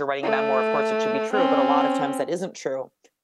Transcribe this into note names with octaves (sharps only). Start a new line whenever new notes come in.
A3
C4 C#4